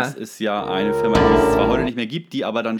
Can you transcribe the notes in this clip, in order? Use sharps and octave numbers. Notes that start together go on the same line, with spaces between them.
C#2 A#4
A1 D3 E4 A4 D5 B5